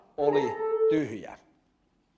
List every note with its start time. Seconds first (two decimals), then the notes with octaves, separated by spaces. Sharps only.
0.22 A4
0.27 G#4
0.33 A#5
0.38 A4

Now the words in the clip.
oli tyhjä.